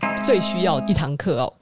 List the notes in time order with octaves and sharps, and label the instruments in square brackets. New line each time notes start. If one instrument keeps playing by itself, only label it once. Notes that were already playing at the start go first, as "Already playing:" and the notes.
[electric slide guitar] G#3 C4 D#4 E4 C5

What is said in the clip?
最需要一堂课哦。